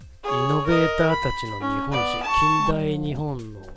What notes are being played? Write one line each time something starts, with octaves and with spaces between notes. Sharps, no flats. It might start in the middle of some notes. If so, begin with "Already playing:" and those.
G#4 C#5
A#4 D#5
B5
C#4
B3 D5
A5 C#6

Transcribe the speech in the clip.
イノベーターたちの日本史近代日本の